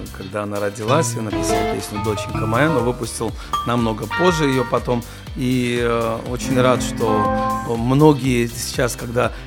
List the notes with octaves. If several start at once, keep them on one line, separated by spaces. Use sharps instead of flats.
A#2 B4
F#1 F2 E4 G#4
A3 C#4 A4 F5
G1 F#2 A2 A5 D#6 C#7
D#5 D#6
A2 D3 E4 D6 E6 D#7
C6 D6 F6
B4 D#5 A#5 D#6
D6
A#5 D6 F6 A#6
A2 C3
A2 C4 C5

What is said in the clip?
когда она родилась, я написал песню «Доченька моя», но выпустил намного позже ее потом. И э, очень рад, что многие сейчас, когда